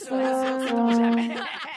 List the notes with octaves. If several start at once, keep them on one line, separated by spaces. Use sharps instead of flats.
C4
A#3